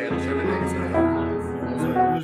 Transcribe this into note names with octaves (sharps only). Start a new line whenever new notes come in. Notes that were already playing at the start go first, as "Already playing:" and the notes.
Already playing: C#3
F2
C#3
F#3
F2
F2
B2 E4
E2
G#3
B2
B2
B2
F#4